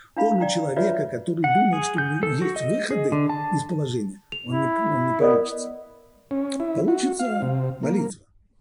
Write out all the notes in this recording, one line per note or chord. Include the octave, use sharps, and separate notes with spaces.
D4 E4 F5 B5
D5 G5 A#5
F4 F#4 B4 C#5 D5 E5
F#5
G#4
G6
A4
F#4
D#5
G#4
D3
A5
F7
E4
B3 A#4 D5 D#5
C#4
E4
F#4
F5
C3
A#3